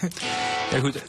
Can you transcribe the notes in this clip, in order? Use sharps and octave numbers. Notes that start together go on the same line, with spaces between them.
D2 A2 E3 B3 F#5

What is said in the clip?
Ja, goed.